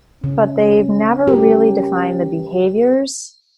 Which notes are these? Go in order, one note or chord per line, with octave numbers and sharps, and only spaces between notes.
C#3 C#4
G4 A#4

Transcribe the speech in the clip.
but they've never really defined the behaviors